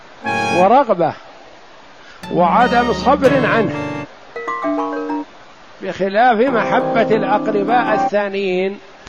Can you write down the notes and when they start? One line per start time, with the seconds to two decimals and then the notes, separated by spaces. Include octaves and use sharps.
0.25 F#1 A2 A#3 C#4 G5 G#5
2.23 D2 F#3 G#3 A5
2.59 D#5 A#5
3.24 B2 D3 E3 C5 C#5
3.72 G1 A#3 C#4 A5
4.36 A#4 F5
4.47 E4 F5 C6 D6
4.62 D4 E5 G5 D6 E6
4.77 A#4 G#5 B5 C#6
4.93 A#4 C#5
5.09 D4 E4 A#5
6.47 C3 E3 G3
6.79 D#3 G#5
7.11 E3 D4
7.68 A3 G4
7.86 F#3 G3 C4